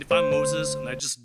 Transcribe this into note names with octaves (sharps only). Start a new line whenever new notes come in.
A3 C5
D3 C5